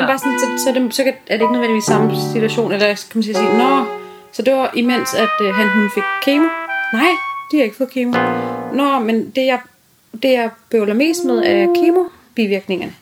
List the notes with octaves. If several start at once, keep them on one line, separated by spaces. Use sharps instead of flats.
B3 F4 B4 A5
D#5 B5
D3 F#3 G3 A3 G4
F#3 G#4
C4
D#5
B4
G4
E4
G5
C#6
A#1 B3 F4 G5
F4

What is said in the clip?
Men bare sådan, så, så, er det, så er det ikke nødvendigvis samme situation, eller kan man sige, nå, så det var imens, at øh, han, hun fik kemo. Nej, de har ikke fået kemo. Nå, men det jeg, det jeg bøvler mest med er kemo-bivirkningerne.